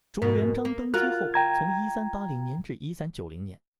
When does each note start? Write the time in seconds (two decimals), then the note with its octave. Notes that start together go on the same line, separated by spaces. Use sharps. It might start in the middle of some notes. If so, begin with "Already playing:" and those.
0.22 F2 G#2 B2 A#4
0.65 A#3
0.94 F4 F#4 A#4 F#6
1.34 G5 A#5 G#6